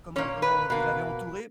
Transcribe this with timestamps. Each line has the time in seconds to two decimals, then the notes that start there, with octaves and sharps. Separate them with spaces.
0.16 A#2 A#3 C#4 C#5
0.42 B4
0.70 B2 A#3